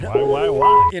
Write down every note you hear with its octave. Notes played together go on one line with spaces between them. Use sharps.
G#4
B5